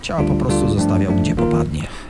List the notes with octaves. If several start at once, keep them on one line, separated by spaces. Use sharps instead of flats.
D2 D3 G3 D4 F4
D2 D3 G3 D4 F4
G2 F3 A3 D4
G2 F3 A3 D4
D#3 A#3 F4 A#4